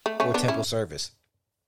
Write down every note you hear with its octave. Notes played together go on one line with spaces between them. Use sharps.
A3
A3 C#4
B3 D4
C#4 E4